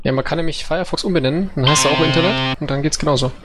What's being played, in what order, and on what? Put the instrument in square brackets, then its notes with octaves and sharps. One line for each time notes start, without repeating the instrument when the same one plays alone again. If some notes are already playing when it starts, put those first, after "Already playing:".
[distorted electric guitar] C3 C6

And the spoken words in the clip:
Ja, man kann nämlich Firefox umbenennen, dann heißt er auch Internet und dann geht's genauso.